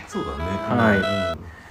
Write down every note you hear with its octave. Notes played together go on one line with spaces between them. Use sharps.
G#4
E4
B4
E5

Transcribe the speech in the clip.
そうだね。はいうん。